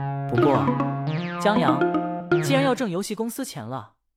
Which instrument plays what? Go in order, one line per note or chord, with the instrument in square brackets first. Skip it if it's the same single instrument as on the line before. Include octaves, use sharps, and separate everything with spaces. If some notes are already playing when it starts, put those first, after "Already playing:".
Already playing: [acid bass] C#3
B2
[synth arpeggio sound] F4
[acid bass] C#3 [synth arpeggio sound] D#4
[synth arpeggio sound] C#4
B3
C#4
[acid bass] D#3
F3
[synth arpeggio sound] B3
D#4
F4
D#4
[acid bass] D#3 [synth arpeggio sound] F4
[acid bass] C#3
D#3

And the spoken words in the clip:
不过，江阳，既然要挣游戏公司钱了。